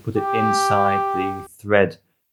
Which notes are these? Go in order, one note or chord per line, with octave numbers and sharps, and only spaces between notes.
G4